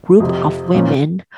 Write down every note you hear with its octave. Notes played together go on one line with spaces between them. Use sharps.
F2 C3 F3
A#2 F3 A#3 C#4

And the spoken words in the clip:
group of women